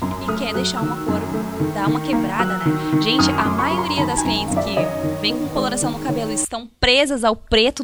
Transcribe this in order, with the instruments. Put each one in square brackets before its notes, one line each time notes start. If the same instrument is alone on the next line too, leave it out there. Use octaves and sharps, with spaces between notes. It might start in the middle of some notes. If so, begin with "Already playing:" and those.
[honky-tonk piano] F#2 A#5 C6
A3 D#6 F6
F#3 F#6
D#3 E6 F#6
F#2
A3
D#3
D#3
A#3
F#3 E6 F#6
D#3
D#3
F#2 D#6 F6
C6 D6
F#2
B5 C#6
F#3
A#5 C6
D#3 A5 B5
G#5 A#5
F#2
F#2 F5
D5 E5
D#3 C#5 D#5
D#3
B3
G#3 D5
D#3
D#3 C#5